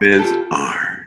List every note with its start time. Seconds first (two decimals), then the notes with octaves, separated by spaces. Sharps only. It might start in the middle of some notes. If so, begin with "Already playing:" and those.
0.19 A4
0.22 G4
0.25 F4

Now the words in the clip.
Sharp as iron.